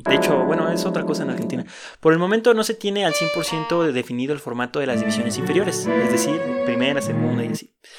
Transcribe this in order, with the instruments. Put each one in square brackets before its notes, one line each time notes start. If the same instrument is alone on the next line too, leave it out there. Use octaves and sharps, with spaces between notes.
[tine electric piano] F3 F#3 G#3 B3 D4 E4
[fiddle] D5
A#3
[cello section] G#2 A3 D5 E5
A#2 D3 F#3 F#4 A4
A3 A#3 E4 F4 B4 D5
B3 C#5
A#2 D#3 G#3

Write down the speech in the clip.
De hecho, bueno, es otra cosa en Argentina. Por el momento no se tiene al 100% de definido el formato de las divisiones inferiores, es decir, primera, segunda y así.